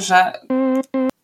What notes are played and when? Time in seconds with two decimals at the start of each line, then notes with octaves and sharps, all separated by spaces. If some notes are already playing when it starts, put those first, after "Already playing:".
0.50 C4
0.94 C4